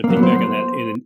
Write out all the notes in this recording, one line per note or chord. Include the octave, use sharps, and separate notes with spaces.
A#3
F#3
B3
C5